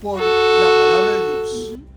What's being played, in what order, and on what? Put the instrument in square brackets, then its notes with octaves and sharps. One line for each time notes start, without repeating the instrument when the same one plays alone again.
[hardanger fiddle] F#4 A4